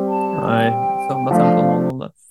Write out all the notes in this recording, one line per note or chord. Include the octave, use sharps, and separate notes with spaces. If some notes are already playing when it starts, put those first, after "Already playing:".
Already playing: G3 C4 G4
A5
G5
F3 A3 D4 F5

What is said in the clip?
Eh, Nej. Söndag 15.00.